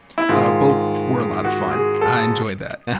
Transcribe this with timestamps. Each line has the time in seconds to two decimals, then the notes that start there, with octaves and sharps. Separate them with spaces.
0.18 E4
0.29 G#2 D#3 F4
1.45 F#4
1.73 G#4
2.01 A4